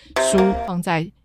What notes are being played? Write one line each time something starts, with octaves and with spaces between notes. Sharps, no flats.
C3
A#3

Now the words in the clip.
书放在